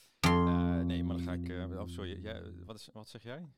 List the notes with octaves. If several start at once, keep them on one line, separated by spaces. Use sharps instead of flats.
F2 C6